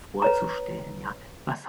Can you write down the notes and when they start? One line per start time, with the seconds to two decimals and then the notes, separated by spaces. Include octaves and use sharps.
0.22 B4 C#5 A#5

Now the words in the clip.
vorzustellen. Ja, was